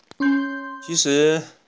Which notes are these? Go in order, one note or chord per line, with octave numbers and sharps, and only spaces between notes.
C#4 C6 G6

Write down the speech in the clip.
其实，